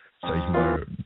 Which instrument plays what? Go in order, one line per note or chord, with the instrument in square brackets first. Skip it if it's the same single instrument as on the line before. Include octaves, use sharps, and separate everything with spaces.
[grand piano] F2
E3 B3 F4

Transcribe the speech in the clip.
sag ich mal,